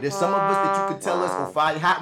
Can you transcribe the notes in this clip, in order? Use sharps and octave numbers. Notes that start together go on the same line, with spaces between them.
G3
F#2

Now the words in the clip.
There's some of us that you could tell us, oh, fire hot.